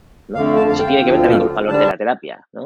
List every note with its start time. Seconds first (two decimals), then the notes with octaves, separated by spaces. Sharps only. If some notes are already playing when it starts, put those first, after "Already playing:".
0.35 F2 D3 A3 F5
0.56 A5
0.69 F5
0.79 G5
1.01 D2 D3 F3 C4 F4
1.69 D3 G3 D4 A5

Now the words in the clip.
¿no? Eso tiene que ver también con los valores de la terapia, ¿no?